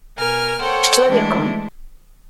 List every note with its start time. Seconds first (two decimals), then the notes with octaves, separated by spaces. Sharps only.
0.17 B2 A#4 G#5 F6
0.61 A4 C5 C#5 F#5 G5
1.08 E3 G#3 A3 D4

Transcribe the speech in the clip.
с человеком